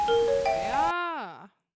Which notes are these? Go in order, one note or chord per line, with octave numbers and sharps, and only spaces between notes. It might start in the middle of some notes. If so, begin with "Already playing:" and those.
Already playing: G#5
A#4
C#5
E5 G5
G5
G#5